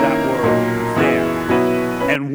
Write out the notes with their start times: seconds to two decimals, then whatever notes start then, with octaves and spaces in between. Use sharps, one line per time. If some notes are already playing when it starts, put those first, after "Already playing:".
Already playing: D#3 A#3 C#4 E4 A#4
0.42 B1 A#2 F#3 A#3 D#4
0.95 F#2 E3 B3 E4 G#4
1.48 B2 F#3 B3 E4 B4
2.00 C#4 B4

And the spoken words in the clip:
that were there. And